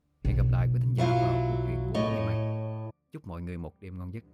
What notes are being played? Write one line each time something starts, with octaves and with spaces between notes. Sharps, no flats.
B1
F#3 E4 F4
A2 C#5 D#5